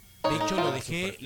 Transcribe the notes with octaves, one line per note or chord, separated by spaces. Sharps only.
D#4 C#5
D#4
F3 F4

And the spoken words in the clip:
De hecho, lo dejé, superficie.